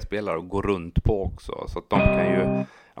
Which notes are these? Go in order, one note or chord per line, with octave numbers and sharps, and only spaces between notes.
C3 G3 G4 D#5